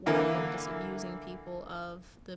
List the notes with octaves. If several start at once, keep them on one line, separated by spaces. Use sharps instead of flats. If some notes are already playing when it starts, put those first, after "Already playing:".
D3 E3 A#3 E4